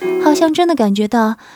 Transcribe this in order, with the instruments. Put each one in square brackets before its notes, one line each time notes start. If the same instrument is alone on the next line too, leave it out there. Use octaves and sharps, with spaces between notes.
[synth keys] F#3 C4 E4 G4 [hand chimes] F#4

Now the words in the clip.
好像真的感觉到